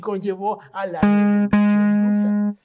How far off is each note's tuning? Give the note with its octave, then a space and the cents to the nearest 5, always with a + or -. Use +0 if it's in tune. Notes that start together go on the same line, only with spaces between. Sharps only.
G#3 -20
G#3 -5